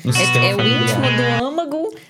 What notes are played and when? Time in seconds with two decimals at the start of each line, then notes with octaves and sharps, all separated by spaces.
0.09 A2
0.15 B2 F#4
0.59 B2 B3
1.04 G#3